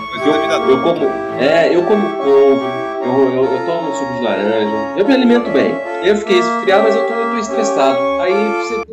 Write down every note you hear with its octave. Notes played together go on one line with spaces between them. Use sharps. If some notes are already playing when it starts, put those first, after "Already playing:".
Already playing: C#6
E4 G4
A#3
E4 G4
E5
C#4 F5
G5
A5
E4 G4
C#6
C#4 C#6
A#5
C#6
E4 G4
C#4 A#5
F4 A4 A#5
C#4
F4 A4
C#4
F4 A4
D5
C#4 E5
F4 A4
A#3 E5
C#4 G4
A#3
C#4 G4
C#4 C#6
F4 A4 D6